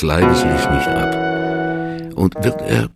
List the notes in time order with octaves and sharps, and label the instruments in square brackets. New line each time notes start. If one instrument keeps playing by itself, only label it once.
[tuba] C#2 [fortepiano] B2 [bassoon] F3 [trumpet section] F#5
[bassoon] F#2 [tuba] E3
[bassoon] D#3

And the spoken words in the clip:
Leibes ließ nicht ab. Und wird er,